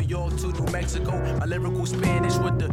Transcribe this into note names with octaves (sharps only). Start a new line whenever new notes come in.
B1 G2 B2 D#3 G3 C4 F4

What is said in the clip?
York to New Mexico. My lyrical Spanish with the